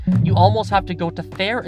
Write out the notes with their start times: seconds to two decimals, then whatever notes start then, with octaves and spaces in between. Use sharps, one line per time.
0.07 F#3
0.15 A#2
0.22 D#3
0.29 G#2